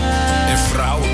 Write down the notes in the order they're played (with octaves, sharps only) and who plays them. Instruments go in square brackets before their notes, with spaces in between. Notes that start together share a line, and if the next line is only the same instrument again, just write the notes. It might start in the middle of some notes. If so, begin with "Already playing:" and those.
Already playing: [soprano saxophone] C4